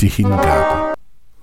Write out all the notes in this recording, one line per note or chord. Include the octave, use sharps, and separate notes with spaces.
B3
G3
C#4
G4
D#4